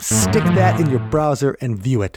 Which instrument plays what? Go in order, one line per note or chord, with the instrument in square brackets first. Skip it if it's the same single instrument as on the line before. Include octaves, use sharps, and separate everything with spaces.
[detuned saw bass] A2
F#2
D#3
F3
A2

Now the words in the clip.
Stick that in your browser and view it.